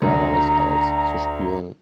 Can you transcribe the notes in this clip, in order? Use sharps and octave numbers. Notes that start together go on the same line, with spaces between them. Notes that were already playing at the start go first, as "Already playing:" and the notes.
D2 A#5